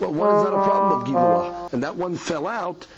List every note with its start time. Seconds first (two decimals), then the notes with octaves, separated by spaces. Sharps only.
0.20 G#3
0.52 G3
1.14 F3